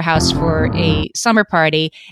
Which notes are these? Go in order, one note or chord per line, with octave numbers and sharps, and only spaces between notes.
F2 C3 F3
F#1 D3
D#1 E2
B1 A2 D#3 B3
G2 E3
F#1 D#2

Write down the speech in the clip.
house for a summer party,